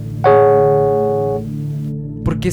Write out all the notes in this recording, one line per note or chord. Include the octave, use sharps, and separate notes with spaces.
G#4 C#5 F#5